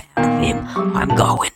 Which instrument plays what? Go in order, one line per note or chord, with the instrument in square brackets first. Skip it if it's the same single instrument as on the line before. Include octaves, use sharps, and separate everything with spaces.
[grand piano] A#2 D#3 A#3 [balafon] B3
[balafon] F#3 G3 [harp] G4 G#4 [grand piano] C#6
[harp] A#2 B3 D4 [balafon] A5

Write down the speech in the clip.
out of him. I'm going.